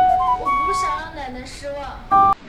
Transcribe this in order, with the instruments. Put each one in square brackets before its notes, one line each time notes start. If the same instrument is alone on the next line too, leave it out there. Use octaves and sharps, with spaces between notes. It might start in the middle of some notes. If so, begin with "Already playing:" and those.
Already playing: [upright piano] F#5
[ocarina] F5
C6
B5
C#6
[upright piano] G5 [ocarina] D6